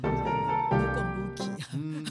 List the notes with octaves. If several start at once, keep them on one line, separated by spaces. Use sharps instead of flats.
C2 C3 D#3 G3 A#3 A4 A5
A#4 A#5
A4 A5
C2 C3 D#3 G3 A#3 G4 G5
A#2 G3 C4